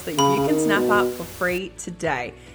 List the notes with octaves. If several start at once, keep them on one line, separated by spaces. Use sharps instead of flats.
C#3 B5
C#3
D#3
B2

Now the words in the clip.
that you can snap up for free today.